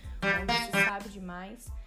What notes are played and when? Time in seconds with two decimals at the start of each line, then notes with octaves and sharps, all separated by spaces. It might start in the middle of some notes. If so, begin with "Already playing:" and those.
0.22 G3
0.49 A#3
0.73 G3